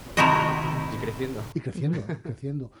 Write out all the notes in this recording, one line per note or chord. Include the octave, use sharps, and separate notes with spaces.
C3 D#3 A3 E4 F#4 D#5